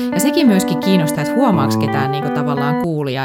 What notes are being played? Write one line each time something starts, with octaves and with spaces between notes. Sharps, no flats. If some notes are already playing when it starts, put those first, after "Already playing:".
Already playing: B3
D4
B3
D4
D4
A2
G4
B3
B3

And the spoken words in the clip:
Ja sekin myöskin kiinnostaa, että huomaako ketään niin tavallaan kuulia.